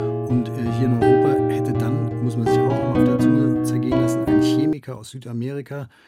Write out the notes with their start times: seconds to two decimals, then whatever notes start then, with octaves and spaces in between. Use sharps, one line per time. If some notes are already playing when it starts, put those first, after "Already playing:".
Already playing: A#2 E4 G#4
0.30 A#2
0.66 A#2
1.01 A#2 D#4 G4
1.38 A#2
1.75 A#2
2.11 A#2
2.46 B2 D#4 G4
2.70 C#4 E4
2.82 B2
2.95 B3 D#4
3.08 C#4
3.19 B2 B3 D#4
3.56 B2
3.91 B2 C#4 E4
4.27 B2 D#4 G4